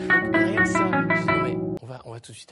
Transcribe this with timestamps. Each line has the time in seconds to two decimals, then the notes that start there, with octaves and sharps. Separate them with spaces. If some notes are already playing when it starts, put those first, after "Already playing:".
Already playing: B1
0.10 F#4
0.22 A2
0.34 E4
0.57 B1 F#4
0.75 E4
0.92 E3 C#4
1.10 E4
1.27 B1 E4